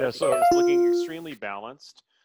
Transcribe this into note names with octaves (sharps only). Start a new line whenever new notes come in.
C#5
E5
F5
F4